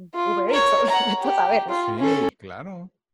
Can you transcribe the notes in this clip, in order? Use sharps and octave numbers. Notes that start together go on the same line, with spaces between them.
F4
A#4 C#5
F#5 A#5
G4
F4
C#4 A4